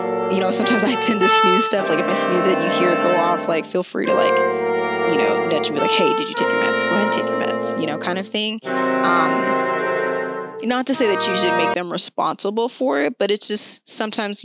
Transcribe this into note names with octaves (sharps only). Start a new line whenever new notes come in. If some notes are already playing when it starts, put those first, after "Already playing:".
Already playing: A#2 F#3 A#3 A4
G4
A4
A4
G2 D#3 A3 C4 G4
G4
A4
A2 F#3 A#3 C5
A#4
A4
A#2 A3 C4 A#4
C3 D#3 F#3 C4
A4
A#2 G3 A#3 D#4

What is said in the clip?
you know, sometimes I tend to snooze stuff. Like if I snooze it and you hear it go off, like feel free to like, you know, nudge me like, hey, did you take your meds? Go ahead and take your meds, you know, kind of thing. Um, not to say that you should make them responsible for it, but it's just sometimes